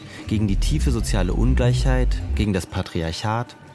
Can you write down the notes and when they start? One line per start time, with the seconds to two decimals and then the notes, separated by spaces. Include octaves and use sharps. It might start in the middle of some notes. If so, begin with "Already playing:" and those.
0.27 F2
0.48 D#1
0.64 D#2
0.77 B1
0.98 F1
1.28 F#1
1.46 B1
1.62 B2
1.78 G1
1.98 G1
2.12 F2
2.28 C#2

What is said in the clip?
gegen die tiefe soziale Ungleichheit, gegen das Patriarchat